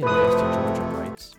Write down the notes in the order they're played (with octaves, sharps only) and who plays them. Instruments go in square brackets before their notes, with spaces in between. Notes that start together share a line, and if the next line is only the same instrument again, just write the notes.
[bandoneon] F2 C3 A3 [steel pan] B4 D#6